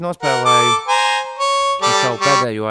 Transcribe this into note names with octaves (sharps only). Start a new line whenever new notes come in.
A#4 F#5
A4 D6
C5 G#5 A#5
C#5
G3 A4 D5
G3 C#6